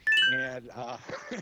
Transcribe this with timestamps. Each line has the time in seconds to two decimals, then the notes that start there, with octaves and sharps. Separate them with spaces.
0.07 A6
0.12 E7
0.17 F#7
0.22 G6